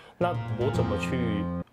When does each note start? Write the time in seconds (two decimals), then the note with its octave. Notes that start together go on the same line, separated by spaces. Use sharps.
0.21 A#2
0.35 A#2
0.48 G#2
0.61 A#2
0.73 F2 F3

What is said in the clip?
那我怎么去